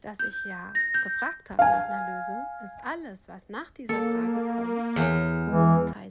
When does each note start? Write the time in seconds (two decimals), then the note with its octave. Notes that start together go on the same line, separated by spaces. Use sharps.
0.19 G6
0.75 A#6
0.94 G6
1.59 F5 G#5
3.89 A#3 A4
4.96 E2
5.47 E3 G#3